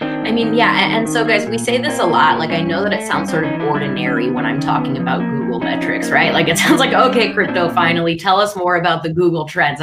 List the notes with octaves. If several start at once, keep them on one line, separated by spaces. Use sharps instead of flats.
D#3 C4 D4
G#2
D#3
G3
D#3
D#3
A#3
A#2
A#2
A#3 C4
A#2
A#2
G2 C#4
G2
A3
G2 C#4
E3 C4 D4
C#4 D#4
E3
D4 E4
G3 D4 E4
D#3
C#4
B3
D#3 C#4
D#3
B3
F3
A#3
F2
F2 C#4 D#4
F3
A#3
G3
G2
E3
G2 C#4
G3
G2
C#4
A#2 C4 D4
A#2
C4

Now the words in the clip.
I mean, yeah. And so, guys, we say this a lot. Like, I know that it sounds sort of ordinary when I'm talking about Google metrics, right? Like, it sounds like, okay, crypto, finally, tell us more about the Google trends.